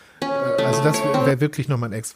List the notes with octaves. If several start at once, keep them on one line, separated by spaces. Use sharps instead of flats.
C#4
A3
A3
C#5
C4